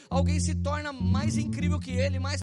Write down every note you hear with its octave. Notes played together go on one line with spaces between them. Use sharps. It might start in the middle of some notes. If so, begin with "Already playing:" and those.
F2
F#2
G#2
A2
A2
A2
F2
F#2